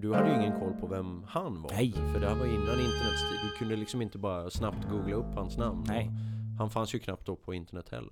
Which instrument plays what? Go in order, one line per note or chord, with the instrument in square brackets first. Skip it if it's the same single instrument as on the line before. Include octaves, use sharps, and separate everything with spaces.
[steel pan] G3 A3 C5 D#5 F5
[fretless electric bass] D2 [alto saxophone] G#4
[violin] G6
[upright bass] F2
G#1 B2
A2